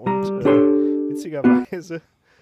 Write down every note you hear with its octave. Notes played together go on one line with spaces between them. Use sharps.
G3 A#5
D4 G4 A4 C#5 C6
A#3 B3 F#4